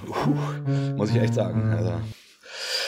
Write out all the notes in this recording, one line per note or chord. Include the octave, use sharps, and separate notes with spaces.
D3
C#3
A#2
A2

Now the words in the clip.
uh, muss ich echt sagen. Also.